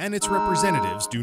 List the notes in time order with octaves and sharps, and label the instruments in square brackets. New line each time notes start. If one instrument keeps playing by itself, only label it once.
[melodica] G#3 D#4 E6